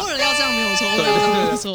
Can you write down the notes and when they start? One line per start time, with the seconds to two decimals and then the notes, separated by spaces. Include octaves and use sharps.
0.19 D5 A5
1.06 G#4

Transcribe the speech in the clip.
偶尔要这样没有错，偶尔要这样没有错。